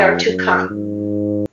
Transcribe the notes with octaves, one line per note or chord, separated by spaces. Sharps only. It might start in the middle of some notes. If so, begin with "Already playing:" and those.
Already playing: F2
F#2
G#2